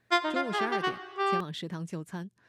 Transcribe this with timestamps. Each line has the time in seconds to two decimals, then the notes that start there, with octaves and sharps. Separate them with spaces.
0.12 F4
0.24 D#4
0.36 F4
0.53 G#4
0.60 G4
0.71 G4
0.83 F#4
1.18 G4